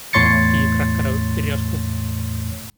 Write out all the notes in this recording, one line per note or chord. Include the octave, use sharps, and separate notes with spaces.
E2 A2 C#5 C6 A6 C#7